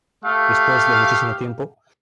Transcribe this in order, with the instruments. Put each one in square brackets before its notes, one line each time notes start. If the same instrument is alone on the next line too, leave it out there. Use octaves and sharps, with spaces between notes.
[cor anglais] A3 [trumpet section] G4 F5